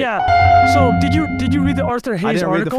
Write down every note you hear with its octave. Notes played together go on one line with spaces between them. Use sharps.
F#5
F#2 F5
F#5
F#2
F5
C4
F3
F#2
F#2
C4
F3
F#2